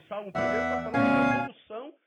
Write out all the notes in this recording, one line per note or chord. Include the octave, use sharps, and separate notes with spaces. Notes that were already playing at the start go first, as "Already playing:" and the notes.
E2 D5 E5 F#5
D2 B2 C#4 F5 G#5